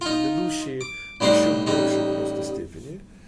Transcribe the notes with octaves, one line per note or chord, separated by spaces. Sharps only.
D#4 F4
D6
A1 G3 D4 D#4 C5 C6
A1 G3 D#4